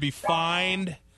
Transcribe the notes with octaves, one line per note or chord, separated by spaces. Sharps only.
D5 D#5 G5 G#5 B5 D6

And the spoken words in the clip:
be fined.